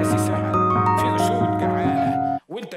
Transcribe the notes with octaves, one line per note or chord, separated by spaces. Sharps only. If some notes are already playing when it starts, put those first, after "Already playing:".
Already playing: G#2 F#3 D#4 C#6
G#2
D#4
F#3 D#6
C#6
G#2
A#5
D#4
F#3 F5
G#2
F#3 F5
C#3 F#5
F5
C#3
F#5